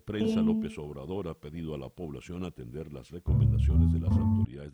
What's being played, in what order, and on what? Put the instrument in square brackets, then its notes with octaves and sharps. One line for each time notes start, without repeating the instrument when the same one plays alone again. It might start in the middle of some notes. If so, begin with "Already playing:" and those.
[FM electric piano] A3
[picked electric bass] D1 C#2
E2
G2 A3